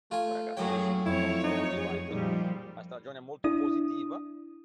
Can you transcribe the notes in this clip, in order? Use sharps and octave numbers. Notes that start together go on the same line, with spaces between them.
A3 F4 G#5
F#2 A2 F#3 A#3 G#4 C#5 G5
F2 E4 C#5
D#4
G#4
A#2 F3 G3 D#4
D4 E4 D#6